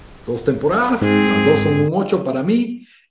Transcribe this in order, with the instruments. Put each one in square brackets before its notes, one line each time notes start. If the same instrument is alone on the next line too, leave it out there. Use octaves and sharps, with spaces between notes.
[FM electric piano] G#2 [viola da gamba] C4 G#4